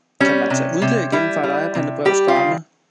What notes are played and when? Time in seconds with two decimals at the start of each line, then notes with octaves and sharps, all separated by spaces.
0.20 G3 C#4
0.50 C3
0.82 C3
1.12 G3 E4
1.43 G3
1.75 C3
2.05 G3 G4
2.28 F4
2.36 C#3